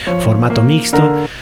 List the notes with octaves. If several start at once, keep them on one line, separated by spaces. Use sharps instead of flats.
F3 C#5
A#3
D3 A#4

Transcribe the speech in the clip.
formato mixto